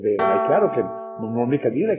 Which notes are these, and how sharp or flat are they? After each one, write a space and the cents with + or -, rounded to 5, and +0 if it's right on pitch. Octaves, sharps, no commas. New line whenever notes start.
A3 +30 G4 -35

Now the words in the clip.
vero, ma è chiaro che non vuol mica dire